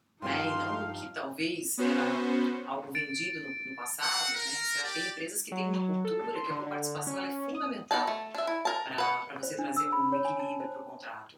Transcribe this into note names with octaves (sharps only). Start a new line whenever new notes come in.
G2 F3 D#4 F5 G#5 C6
B3 C#4 F#4 B4 C5
A6 D7
C4 F#5
A#4
G4 D5
F#3
A4
C6
D3
D3
C#4
D#6
B3 D#4 D5 A5
A3
D4 E5
E4
A#4 A5
B4 F#5
C5
D4
E6
B5
C#5
G#5
A5
C5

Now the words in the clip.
né, e não o que talvez era algo vendido no, no passado, né, você tem empresas que têm uma cultura que a coparticipação é fundamental para você trazer um equilíbrio para o contrato.